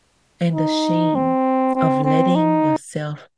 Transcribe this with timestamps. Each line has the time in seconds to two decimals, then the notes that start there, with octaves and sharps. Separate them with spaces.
0.54 D#4
1.15 C4
1.75 C4
2.04 C4
2.35 D#4